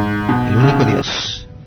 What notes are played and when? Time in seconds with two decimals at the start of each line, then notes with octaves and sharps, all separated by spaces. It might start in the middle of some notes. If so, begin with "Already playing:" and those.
Already playing: G#2
0.29 B2
0.63 C#3